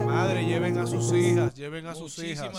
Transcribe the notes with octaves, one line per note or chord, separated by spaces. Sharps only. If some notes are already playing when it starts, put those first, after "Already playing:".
Already playing: A#2 G#4
F3
A#2
F3
A#2
F3
A#2
F3
A#2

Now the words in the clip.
Madre, lleven a sus hijas, lleven a sus hijas.